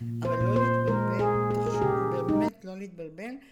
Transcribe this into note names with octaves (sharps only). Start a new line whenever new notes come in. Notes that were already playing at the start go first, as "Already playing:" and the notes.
Already playing: A#2
C5
A#2
C5
G#3 A#4
G#4
A#2
G#4
A#4
G#4
C#3 G4
G#3 D#4